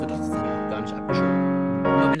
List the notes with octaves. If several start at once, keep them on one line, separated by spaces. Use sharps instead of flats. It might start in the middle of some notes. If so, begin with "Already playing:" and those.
Already playing: F2 D#3 A#3
D#3 G#3 D#4
C#3 F#3 C#4
C#3 G#3 C#4 F#4 A#4